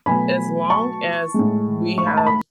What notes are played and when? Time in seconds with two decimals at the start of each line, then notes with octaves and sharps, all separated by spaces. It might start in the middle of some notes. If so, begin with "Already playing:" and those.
0.06 B2 F#3 A3 G#5 B5
0.70 A5 C#6
1.34 A2 G#3
1.98 C#6
2.07 B5
2.17 A5
2.27 B5